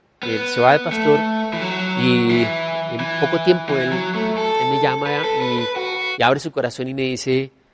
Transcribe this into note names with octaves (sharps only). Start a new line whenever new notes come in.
B3
A3
E3
F#3
E3
E3
E3
F#3
A3
A4
B4
A4
B4
B4
F#4